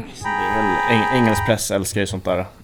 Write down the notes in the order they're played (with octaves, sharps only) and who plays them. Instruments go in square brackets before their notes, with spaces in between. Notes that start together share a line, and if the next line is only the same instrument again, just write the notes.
[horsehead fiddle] G#4 [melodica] G5 A#5 B5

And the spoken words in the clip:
Det är väl, engelsk press älskar ju sånt där.